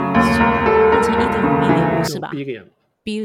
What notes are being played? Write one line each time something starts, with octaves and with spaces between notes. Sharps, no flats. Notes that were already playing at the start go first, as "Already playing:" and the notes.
Already playing: C#3 F#3 A3
D#2
C#2 A#4
G3 A4
C#2 A#4
C#2
C#3
E3